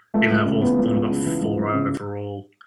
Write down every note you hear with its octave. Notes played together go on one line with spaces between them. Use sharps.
C#2 A3
C#2
C#3
E3 B3
C#2
C#2
C#3
E3
C#2
C#2
C#3